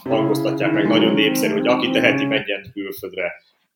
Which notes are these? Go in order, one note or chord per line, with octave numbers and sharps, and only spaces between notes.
C3
C#3 E4
D#4
E4
D#3 E4
E3
G#3 D#4
F#3
C4
D#3 C#4
C4
A3
D#3 C4
E3 C4
D#3
C3
C#3 C#4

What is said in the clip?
hangoztatják meg, nagyon népszerű, hogy aki teheti, menjen külföldre